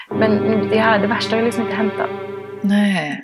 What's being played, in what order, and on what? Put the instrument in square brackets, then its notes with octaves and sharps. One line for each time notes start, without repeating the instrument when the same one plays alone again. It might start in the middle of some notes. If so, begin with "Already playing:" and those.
[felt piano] G#2 C3 [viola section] G3